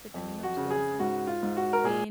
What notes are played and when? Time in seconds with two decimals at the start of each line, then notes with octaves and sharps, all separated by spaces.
0.14 F2
0.43 F#4
0.57 C#3
0.71 G#4
0.99 G#2 F#4
1.27 F4
1.43 G#2
1.57 F#4
1.73 A#4
1.84 A#2 G#4